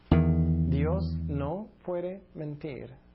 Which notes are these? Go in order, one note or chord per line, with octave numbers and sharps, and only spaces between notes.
E2 D#3